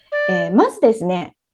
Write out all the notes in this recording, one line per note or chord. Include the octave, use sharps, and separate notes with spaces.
D5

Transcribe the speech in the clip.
えー、まずですね、